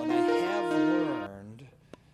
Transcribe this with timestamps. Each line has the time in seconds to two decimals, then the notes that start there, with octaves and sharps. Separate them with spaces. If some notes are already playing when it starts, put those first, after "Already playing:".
Already playing: D#4
0.10 F4
0.28 A#4
0.47 F4
0.71 D#4
0.95 A#4